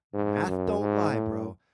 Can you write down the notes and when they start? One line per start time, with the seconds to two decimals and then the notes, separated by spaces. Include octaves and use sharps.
0.14 G#2
0.46 F#2
0.79 G#2
1.11 A2